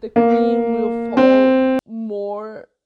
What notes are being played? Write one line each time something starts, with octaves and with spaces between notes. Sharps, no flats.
A#3
C4